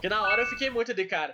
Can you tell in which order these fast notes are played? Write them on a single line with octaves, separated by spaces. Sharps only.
D6 F#6 E7 C#7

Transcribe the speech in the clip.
Que na hora eu fiquei muito de cara.